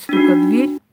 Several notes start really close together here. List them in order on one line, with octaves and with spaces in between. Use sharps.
D4 F#4 D#4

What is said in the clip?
стука в дверь.